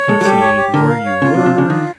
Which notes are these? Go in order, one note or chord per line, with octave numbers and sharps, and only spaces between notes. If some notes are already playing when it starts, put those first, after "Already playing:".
Already playing: C#5
G#3 A4
F#3
G3 G4
C#5
G4
D3 A#4
F5
C#5
C#3 F4
C3
D4
C3
C#3 D4
D#3 F4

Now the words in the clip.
can see where you were